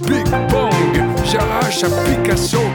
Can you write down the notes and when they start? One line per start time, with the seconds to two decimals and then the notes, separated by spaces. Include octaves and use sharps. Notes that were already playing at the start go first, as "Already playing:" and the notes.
Already playing: F4
0.12 D4
0.32 C5 G5
0.53 A4
0.66 A5
0.74 F4 C6
0.94 D4
1.01 G5
1.15 C5
1.28 A5
1.35 A4
1.56 C5 G5
1.77 F4
1.92 D5
1.97 C5 F5
2.18 F4